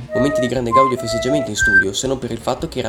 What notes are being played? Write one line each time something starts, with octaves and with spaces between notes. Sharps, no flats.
D#5
C6
E5
G6